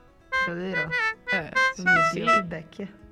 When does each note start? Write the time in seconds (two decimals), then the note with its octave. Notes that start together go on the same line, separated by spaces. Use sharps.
0.33 C5
0.74 B4
0.91 B4
1.01 A4
1.28 B4
1.56 C5
1.87 F#5
1.96 E5
2.27 E5